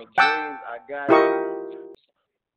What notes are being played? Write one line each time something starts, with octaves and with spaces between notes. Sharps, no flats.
F#5 G5 A5 D6 E6
E4 F4 G4 A#4 D#5 C#6